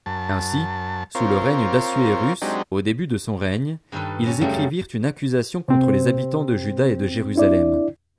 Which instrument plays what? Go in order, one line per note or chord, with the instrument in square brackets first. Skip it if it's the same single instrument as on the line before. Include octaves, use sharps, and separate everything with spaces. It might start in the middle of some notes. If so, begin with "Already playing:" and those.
[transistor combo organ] F#2 A5
C4 F4 A#4 C#5
F#3 G#3 C4 D4 D#4 G4
[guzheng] G2 D#3 G3 D#4 A4 B4
C#4
F#2 C#3 G3 A3 G5
[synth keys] C3 C4
[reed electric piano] D4 E4 D5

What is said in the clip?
Ainsi, sous le règne d'Assuérus, au début de son règne, ils écrivirent une accusation contre les habitants de Juda et de Jérusalem.